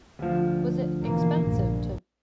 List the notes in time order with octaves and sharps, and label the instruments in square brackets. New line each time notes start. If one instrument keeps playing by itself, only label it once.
[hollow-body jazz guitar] D2 F3
[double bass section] B2 E3 A#3
A#1 G2